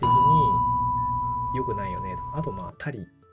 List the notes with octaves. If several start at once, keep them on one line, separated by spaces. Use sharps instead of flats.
B1 E2 A#2 B5